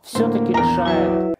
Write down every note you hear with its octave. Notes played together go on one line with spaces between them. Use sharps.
A2 D3 A#3 C5
A#1 E2 A#4 A#5
F#3 E4 B4 E5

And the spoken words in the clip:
все-таки решает,